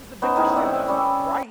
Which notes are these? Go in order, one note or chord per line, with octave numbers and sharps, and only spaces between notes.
B3 C#4 D#4 C5
A2 D#4 G#4
C4 D5 E5 F#5
G3 C#4 A4